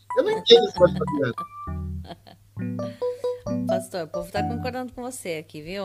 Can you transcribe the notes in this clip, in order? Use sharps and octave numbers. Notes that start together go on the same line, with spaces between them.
B5
A5
F#5
E2 D3 F#3 A5
B5
D6
E2 D3 F#3
A2 F#3 B3
D5
B4
B4
A2 F#3 B3 D5
E5
D5
F#2 E3 A3 D4 F#5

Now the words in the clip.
Eu não entendo isso, Fabiana. Pastor, o povo tá concordando com você aqui, viu?